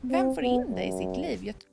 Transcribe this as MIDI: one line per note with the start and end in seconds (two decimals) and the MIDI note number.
0.11 0.31 60
0.41 0.59 59
0.70 1.37 42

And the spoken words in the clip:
vem får in det i sitt liv? Jag